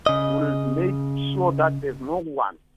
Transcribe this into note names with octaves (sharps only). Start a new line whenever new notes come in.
C#3 D#5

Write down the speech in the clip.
will make sure that there's no one